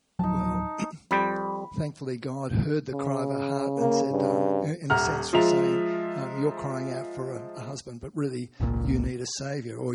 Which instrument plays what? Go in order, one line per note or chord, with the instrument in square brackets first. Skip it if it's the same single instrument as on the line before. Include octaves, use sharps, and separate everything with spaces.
[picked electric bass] D1 F3 F#3 [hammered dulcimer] D#4 A5
[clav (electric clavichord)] F2 G3 G5 [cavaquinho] B5
[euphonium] C#3
[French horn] A#3
G2
[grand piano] D#1 E5 F#5 A#5 F6
F3 G#3 F4 E5 A#5 F7
[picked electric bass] G#1 C#2 A#2